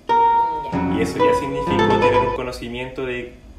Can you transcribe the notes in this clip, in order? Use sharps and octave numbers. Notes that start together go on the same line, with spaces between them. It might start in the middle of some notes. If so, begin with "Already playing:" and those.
A#4
F2 C#3 F#3
B4
G#2 F3
A4
A4
B4
B4